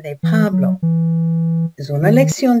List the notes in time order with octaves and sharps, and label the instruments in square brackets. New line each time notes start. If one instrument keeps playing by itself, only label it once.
[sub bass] E3
F#3
E3
D#3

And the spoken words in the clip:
de Pablo, es una lección